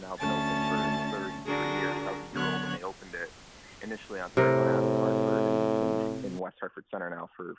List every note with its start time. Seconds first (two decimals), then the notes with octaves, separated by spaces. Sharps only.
0.18 D2 C#4 A5 A6
1.46 D3 D4 F#4 G#4 A#4 A#6
2.32 D3 F#3 B3 C#5 F#6 G#6
4.37 A2 C3 A#4